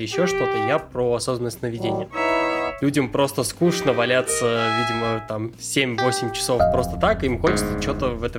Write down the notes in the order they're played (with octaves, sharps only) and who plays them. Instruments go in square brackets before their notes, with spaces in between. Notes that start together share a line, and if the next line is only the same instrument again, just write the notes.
[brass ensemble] G4
[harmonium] D#3 F#3 G3
[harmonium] B3 D#4 E4 [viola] C#5 E5
[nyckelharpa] D#4 G4
A#4 D#5
E5 G#5
[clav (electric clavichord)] G4
[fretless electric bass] D1 F2 [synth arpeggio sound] D#5 F5
[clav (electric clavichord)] G1 G#2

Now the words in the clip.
еще что-то. Я про осознанное сновидение. Людям просто скучно валяться, видимо, там 7-8 часов просто так, им хочется что-то в это